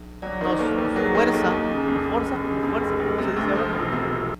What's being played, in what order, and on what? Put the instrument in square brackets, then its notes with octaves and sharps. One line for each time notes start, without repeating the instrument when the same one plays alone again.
[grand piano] F#3 [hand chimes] D5
[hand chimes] C#5
[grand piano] D#3 [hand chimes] C5 D5
[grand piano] D#2 [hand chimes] A4 B4
[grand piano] D#2
[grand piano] F#3 [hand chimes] G#4 A#4
[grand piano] D#3
[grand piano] D#2 [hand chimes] G4 A4
[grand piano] D#2
C#3
F2
F1
F1
[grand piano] C#3 [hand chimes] G4
[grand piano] F2 [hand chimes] G#4
[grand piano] F1
[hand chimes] G4
[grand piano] F1
C3
D2
F3
E1
[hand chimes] F4
[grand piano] C3 [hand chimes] F#4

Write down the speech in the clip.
Nos, nos fuerza, nos fuerza, nos fuerza, ¿cómo se dice? A ver, hermano